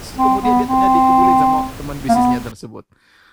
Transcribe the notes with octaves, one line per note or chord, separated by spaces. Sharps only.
C4
B3
C4
A#3
B3